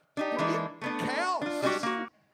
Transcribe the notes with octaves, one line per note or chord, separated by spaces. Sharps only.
D4 D#4 G4
E3 G#3 A#3 D4 D#4
A3 B3 D4
D4 F4
G3 G#3 C4 D4 F#4 G4
A#3 F#4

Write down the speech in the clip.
Det blir kaos!